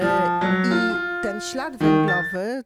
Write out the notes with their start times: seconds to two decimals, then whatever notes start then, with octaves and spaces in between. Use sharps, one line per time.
0.01 F3
0.41 F#3
0.71 F4
0.90 F4
1.80 D#3
2.08 A6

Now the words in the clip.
i ten ślad węglowy,